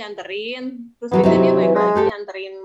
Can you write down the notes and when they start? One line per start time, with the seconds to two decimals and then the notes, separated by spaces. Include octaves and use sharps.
1.12 E3 F#3 A#3 B3
1.23 C3 F#3 D#4 E4
1.62 E3
1.75 G#3
1.95 A3 G4 A4